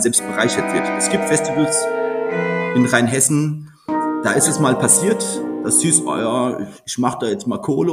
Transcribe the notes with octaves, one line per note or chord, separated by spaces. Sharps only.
F#2 C3 G3 B3 D#4
E4 E5 G5
A#4
D#2 C4 A4
F3 B4
B1 D#4 A#4
G2 C4 D#5 G5
B1 D3 D5